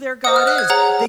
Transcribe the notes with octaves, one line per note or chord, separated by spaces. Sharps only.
C5 D#5 F#5 D#6
F6
F#6
G#6
G#4 C#5 F#5 A#5